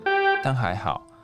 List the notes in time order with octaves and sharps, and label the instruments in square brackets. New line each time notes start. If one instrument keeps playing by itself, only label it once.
[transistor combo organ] G4